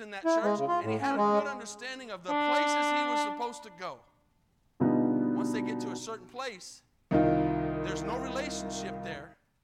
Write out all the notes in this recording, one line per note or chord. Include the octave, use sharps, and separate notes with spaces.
E4
G#3
C#3
F4
A2
C#4
G#3
D4
B2 D3 G3 B3 D#4 F4
C2 D#3 D#4 F4